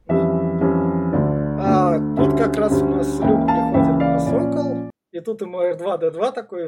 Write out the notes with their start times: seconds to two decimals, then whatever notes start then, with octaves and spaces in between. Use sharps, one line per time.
0.09 F2 E3 G3 C#4 E5
0.61 F2 E3 G3 C#4
1.13 D2 D3 A3 D5
1.65 D2 D3 A3
2.17 D2 D3 G3 C#4 E5
2.70 D2 D3 G3 C#4
3.22 C#2 C#3 E3 A#3 C#4 E5 G5
3.48 F5 A5
3.74 C#2 C#3 E3 A#3 C#4 E5 G5
4.00 D5 F5
4.26 A#2 F3 C#4 D5